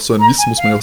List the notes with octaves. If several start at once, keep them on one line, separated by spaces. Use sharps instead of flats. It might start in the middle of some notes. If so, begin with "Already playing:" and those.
A#5
G#5
F5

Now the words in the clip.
so ein Wissen, muss man ja auch